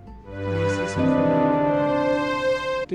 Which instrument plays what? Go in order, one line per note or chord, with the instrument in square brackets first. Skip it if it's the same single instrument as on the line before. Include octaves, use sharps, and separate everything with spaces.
[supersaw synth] G2 B4
[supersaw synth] G#2 C3 [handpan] E3 C4 D#5 [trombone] D4
[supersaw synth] C5